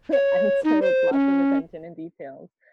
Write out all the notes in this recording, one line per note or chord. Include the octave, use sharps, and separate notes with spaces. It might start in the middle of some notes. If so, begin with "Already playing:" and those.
C#5
D#4
C5
C#4